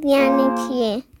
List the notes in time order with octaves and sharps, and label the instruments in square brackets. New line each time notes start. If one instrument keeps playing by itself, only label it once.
[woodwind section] A#3 [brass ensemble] F4 G#4 C5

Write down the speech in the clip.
یعنی چی